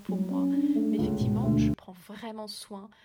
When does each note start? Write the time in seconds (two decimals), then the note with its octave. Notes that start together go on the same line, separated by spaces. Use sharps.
0.09 F#3
0.30 C#4
0.53 D4
0.76 A3
0.98 C#2
1.20 B2
1.43 D2